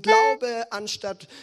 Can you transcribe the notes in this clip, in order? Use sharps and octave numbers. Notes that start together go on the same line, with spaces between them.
A4